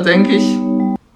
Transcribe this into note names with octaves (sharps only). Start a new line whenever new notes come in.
G3 B3 D#4 G4 C#5
G3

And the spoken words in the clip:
denke ich.